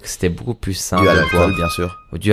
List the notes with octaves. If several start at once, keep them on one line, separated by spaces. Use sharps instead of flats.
C#6
G#6
G6
C6
D#6